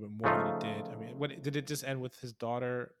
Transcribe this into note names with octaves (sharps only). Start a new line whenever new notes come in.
C#3 F3 A3 D#4 F4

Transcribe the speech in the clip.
bit more than it did. I mean, what did it just end with his daughter